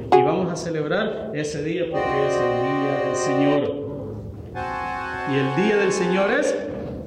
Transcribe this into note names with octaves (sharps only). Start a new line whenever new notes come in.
F#4 G#4
F#4 C5 D5 D#5 G5
C4 F#4 C5 F#5 G#5 A5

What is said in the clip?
Y vamos a celebrar ese día porque es el día del Señor. Y el día del Señor es